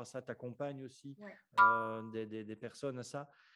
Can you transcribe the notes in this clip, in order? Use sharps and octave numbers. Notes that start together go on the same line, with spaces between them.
B5 D6 F6